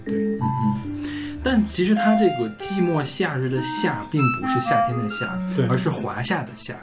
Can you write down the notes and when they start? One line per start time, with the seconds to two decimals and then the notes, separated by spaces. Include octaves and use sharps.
0.06 G#3 C#4 A4 A#6
0.39 G#2 C3 A5 B5
0.83 G2 D4
1.38 D2
1.96 F5
2.60 G4
3.56 D#4
4.18 E6
4.42 C4
4.65 A#3
4.91 G#4
5.10 F6
5.27 F#3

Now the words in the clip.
对，嗯哼，但其实它这个寂寞夏日的夏，并不是夏天的夏，对而是华夏的夏。